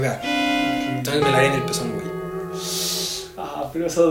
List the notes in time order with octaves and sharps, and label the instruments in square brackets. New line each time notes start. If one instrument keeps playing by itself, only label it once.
[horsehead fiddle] C4 F5 [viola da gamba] D4 B4
[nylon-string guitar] E3 G#5 [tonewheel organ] F3 A4 D#5 [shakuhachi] F#4 [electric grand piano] G#4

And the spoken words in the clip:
vea. Entonces me la haría en el pezón, güey. Ah, pero eso